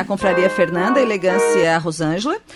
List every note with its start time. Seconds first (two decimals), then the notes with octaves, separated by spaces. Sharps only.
0.22 G#3 D#4 F#4 C5
0.75 G#3 D#4 F#4
1.28 G#3 D#4 F#4 A#4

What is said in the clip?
A Confraria Fernanda, a Elegância é a Rosângela.